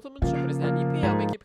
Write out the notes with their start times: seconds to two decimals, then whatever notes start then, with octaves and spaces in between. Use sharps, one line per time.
0.22 C#3 F3 A#3 F4
0.62 F3 A#3 F4
1.03 G#2 F3 A#3 F4